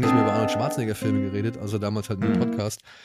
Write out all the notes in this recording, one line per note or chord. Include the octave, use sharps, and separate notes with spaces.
B3 C4 D4 D#4 G#4 A4
C4
A#3 E4